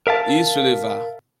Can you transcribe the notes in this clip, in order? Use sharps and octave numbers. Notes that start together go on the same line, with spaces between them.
A#4 E5 F5 A5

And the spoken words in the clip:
il se leva,